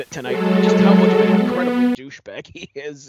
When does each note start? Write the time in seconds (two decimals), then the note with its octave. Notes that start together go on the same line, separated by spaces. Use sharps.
0.23 F#3 G#3 A4
1.37 B3